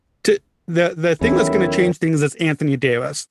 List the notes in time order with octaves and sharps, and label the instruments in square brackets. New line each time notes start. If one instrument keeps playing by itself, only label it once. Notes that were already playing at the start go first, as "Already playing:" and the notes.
[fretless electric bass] E2 [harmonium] D#3 F#3 [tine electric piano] C#4 A4 [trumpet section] E4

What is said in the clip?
to the the thing that's going to change things is Anthony Davis.